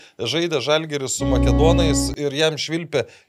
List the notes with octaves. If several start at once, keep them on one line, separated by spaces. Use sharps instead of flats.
B1 C#4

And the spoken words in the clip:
žaidė Žalgeris su Makedonais ir jam švilpė,